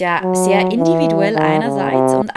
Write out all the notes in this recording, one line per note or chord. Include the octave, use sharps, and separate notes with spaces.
F#3
E3
D#3
C#3
C3